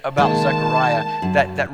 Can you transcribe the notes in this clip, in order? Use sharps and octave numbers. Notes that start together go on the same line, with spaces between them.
D#3 G#3 A#3 A5
F#2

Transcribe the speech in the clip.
about Zechariah that, that